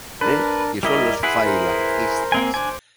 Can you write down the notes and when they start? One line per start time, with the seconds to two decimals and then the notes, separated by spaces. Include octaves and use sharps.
0.21 D4 A#4 B4 A5
0.83 G3 E4 A#4 D5 D#5
1.23 E4 G#4 B4 F#5 C6 E6
1.44 A#4 C5
2.32 A#3 C4 G#5
2.54 D4 C5 G#5 D6